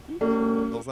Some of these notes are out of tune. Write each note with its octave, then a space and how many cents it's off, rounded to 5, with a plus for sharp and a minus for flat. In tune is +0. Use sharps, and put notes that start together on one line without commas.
A#3 -40 C#4 +25 G4 -45